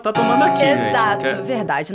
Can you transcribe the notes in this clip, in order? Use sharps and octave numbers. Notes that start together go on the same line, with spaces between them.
C3 F#3 C#4 G#5